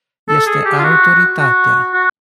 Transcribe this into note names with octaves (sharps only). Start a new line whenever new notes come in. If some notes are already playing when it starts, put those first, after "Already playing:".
A4
G#4
G4
F4
F#4
F#4
F#4